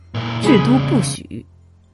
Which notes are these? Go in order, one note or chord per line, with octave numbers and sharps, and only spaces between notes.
A#2 E4
E2 C#3 G#3 G#4 B5